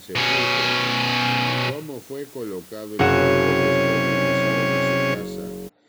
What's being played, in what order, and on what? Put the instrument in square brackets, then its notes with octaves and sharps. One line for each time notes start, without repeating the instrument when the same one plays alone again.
[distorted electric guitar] B2 C#4
[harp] F#1 F#4 E7 [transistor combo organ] C3 C#4 C#5